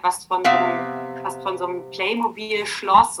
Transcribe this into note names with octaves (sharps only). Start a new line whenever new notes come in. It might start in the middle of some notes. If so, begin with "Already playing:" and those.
C3 B3 E5 F5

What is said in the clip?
was von so einem fast von so einem Playmobil-Schloss